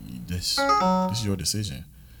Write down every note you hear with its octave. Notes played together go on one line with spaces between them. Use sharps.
C#4
G#4
F#3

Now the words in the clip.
this this is your decision.